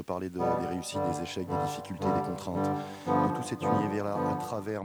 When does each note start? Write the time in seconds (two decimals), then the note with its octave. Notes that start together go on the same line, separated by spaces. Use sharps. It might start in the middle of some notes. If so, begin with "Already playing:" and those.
0.39 B2 G3 B3
0.93 G2 D3 G3
1.46 G2 D3 G3
1.99 G2 D3 G3
2.53 G2 D3 G3
3.06 G2 D3 F3 B3
3.61 G2 D3 F3 B3
4.14 G2 D3 F3 B3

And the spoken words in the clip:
parler de- des réussites, des échecs, des difficultés, des contraintes, de tout cet univers-là à travers